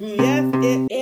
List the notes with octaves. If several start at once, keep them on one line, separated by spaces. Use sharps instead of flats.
C3
C3